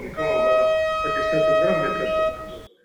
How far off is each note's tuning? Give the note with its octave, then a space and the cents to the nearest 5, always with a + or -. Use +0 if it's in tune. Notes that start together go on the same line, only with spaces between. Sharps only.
D#5 +30